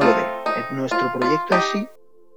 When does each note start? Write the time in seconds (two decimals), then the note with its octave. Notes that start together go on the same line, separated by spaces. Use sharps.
0.01 A3 C4 D#4 F4
0.46 D#4
0.91 F4
1.22 F4
1.52 D#4 G4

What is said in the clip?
lo ve. Nuestro proyecto en sí